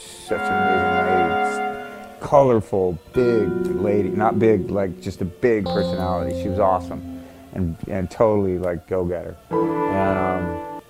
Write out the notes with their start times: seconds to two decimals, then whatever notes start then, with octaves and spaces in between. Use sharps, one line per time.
0.28 C#3 G#3 B3 F5 F#5
3.14 F#3 B3 F4 F#4
5.64 F2 C4
9.51 E3 D4 A4 B5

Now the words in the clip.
such an amazing lady, colorful, big lady, not big like just a big personality. She was awesome, and and totally like go getter, and um,